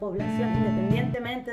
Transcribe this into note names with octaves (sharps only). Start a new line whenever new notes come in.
B2 G#3 A3 D4
B2 G#3 D4
C3 E3 G#3 D4